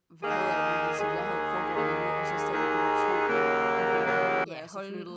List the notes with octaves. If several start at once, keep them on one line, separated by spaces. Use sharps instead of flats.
D#2 D#3 A#3 D#4 G#4
D#2 D#3 A#3 D#4 G#4
D#2 D#3 A#3 D#4 G#4
D#2 D#3 A#3 D#4 G#4
D#2 C#3 F#3 A#3
D#2 C#3 F#3 A#3